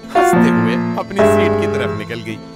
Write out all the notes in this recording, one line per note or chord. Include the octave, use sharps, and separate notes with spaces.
F4 F#4 F5 F#5
A#2 F3
G2 G#3 E5